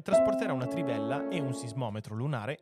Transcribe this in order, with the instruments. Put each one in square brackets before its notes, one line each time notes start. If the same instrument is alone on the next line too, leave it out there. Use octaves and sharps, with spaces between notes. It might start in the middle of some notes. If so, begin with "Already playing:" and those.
[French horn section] C4 [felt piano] E5
[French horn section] A#2 A3 C#4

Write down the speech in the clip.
trasporterà una trivella e un sismometro lunare,